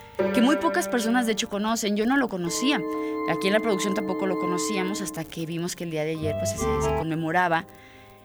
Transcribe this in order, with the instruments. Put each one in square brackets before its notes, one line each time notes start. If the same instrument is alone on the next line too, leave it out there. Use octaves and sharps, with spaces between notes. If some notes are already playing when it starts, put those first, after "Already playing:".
[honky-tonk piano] G3
[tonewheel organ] D#4 A4 C6
[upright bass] G2 [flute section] E5
[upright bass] D2 C4 [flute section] G4 C6 D6 [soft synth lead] A4
[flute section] E4 G#5 A#5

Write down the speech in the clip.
que muy pocas personas de hecho conocen. Yo no lo conocía. Aquí en la producción tampoco lo conocíamos hasta que vimos que el día de ayer pues, se, conmemoraba.